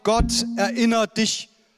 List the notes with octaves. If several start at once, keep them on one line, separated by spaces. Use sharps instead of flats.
A#3